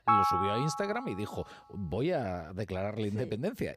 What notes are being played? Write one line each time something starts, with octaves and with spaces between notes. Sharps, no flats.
G#5 C#6 E6